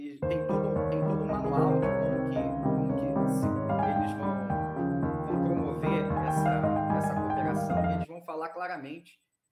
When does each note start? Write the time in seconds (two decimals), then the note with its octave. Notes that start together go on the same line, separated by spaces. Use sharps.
0.22 D#2 C5
0.49 D#3 G3
0.76 D#2 C#5
1.02 D#3 G3
1.29 C2 D#5
1.44 G#4
1.56 C3 D#3 A#4
1.70 C5
1.82 C2 C#5
2.09 C3 D#3
2.36 C#2 D#5
2.63 C3 D#3 G3
2.89 C#2 C#5
3.16 C3 D#3 G3
3.43 G#2
3.56 C#5
3.69 G3 F5
3.79 G#5
3.83 G5
3.96 G#2 G5
4.23 G3
4.50 D#2 G5
4.76 C#3 F3
5.03 D#2
5.30 C#3 F3
5.57 D#2
5.83 D#3 G3
6.10 D#2
6.16 G#5
6.28 G5
6.36 D#3 G3
6.46 F5
6.63 G#2 D#5
6.76 G5
6.90 D#3 G3 G#5
7.04 G#5
7.17 G#2 G#5
7.30 G5
7.43 D#3 G3
7.56 F5
7.70 F2 F5
7.77 D#5
7.84 F5